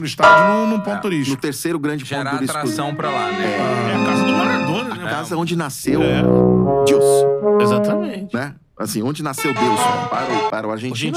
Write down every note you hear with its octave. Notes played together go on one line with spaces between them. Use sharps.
D#5 B5 D6 E6 F6
D#4
G#3 F#4 F5
A2 F3 G3 C4 A5 D#6
B1
C#3
G#3
A4
G#3
A#3
F3
G#3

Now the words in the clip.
do estádio num, num ponto no turístico. terceiro grande ponto Gerar turístico. atração pra lá, né? É. É a casa do Maradona, né? A casa onde nasceu É. Deus. Exatamente. Né? Assim, onde nasceu Deus É. para, o, para o argentino.